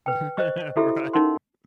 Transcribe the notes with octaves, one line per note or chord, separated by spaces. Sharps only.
B4 G5
C5 D#5 C#6
E4 F#4 G4 A4 E5
C#4 D#4 A#4 F#5 C6